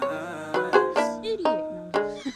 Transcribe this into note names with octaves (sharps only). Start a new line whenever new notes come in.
C#5
F#3 B4
F#4 G#4 C5
A#3 D4 E4
D#4
D3 G#3